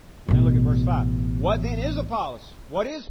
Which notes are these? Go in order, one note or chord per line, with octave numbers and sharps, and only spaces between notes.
A1 B2